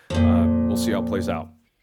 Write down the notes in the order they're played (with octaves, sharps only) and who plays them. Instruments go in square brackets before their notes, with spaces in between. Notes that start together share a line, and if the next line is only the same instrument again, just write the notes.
[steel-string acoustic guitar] F2 A#2